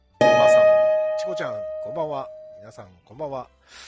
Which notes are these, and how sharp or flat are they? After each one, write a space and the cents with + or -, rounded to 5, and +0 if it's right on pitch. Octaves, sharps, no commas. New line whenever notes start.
D#5 +0 G#5 +15